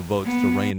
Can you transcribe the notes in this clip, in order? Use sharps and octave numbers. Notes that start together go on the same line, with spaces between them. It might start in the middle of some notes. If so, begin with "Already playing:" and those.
B3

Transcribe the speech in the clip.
votes to rein